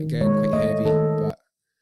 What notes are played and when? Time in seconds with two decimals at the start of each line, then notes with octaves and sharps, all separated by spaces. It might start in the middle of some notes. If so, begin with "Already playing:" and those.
Already playing: D#3
0.21 G#3 C#5
0.53 A3 D#5
0.85 D#3 A4